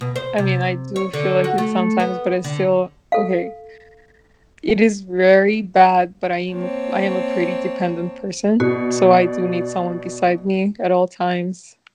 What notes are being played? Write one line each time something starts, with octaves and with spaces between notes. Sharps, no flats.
B2
C5
C3
C#5
D3
F#4
A3
B3
D3
A4 F5
A#3 C4 C#5 A5
B2 F#4 D5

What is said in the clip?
I mean, I do feel like it sometimes, but it's still okay. It is very bad, but I am I am a pretty dependent person, so I do need someone beside me at all times.